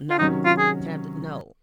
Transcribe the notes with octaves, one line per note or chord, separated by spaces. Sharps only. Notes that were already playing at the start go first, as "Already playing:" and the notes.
F4
C3 D#3 F#3 C#4 D#4
F4
G#4